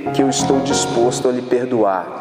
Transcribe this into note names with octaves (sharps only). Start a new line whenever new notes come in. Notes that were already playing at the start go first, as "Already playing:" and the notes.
C#3 F5
F#5
F5
F1 F#5
C#5 F5
F1 F#4 A#4
C#3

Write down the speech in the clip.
que eu estou disposto a lhe perdoar.